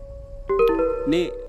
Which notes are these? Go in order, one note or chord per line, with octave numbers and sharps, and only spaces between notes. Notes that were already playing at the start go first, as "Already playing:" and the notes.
G4
A#4
E4
B4